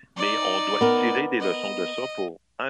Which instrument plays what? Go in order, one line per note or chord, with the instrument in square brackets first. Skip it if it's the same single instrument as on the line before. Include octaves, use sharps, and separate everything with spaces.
[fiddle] D#4 D5
[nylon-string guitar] B3 A#4
[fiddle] D#5